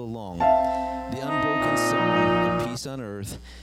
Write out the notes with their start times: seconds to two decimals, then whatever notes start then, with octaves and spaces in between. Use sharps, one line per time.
0.40 C4 E5 F5 A5
1.28 D#4
1.59 A#2
1.99 F3